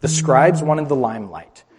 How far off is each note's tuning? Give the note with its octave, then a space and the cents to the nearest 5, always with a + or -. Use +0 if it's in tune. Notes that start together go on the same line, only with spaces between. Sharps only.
D#3 +30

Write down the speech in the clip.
The scribes wanted the limelight.